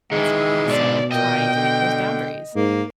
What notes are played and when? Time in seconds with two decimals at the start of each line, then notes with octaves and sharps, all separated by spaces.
0.12 D#3 E3 G#3
0.67 G#2 B2 D3 D5
1.12 A#2 D#5 G5
1.55 D3
2.55 G#2 A#3